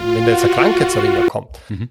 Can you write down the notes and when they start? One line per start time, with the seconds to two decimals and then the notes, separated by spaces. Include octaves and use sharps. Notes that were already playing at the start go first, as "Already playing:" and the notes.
Already playing: F4
0.20 F#4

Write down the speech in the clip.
wenn da jetzt ein Krankheitserreger kommt, mhm.